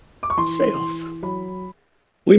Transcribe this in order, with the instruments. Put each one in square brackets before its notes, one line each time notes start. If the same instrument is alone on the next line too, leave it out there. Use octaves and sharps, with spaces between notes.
[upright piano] D6
C#6
E3 C6
E3
F#3 B5